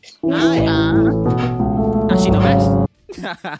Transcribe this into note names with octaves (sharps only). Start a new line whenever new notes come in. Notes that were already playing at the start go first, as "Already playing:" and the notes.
E3
E3
A1
E3
A2
E3
B2
B2
C#2
A3
A3
F#3
G#1
C#3
C#3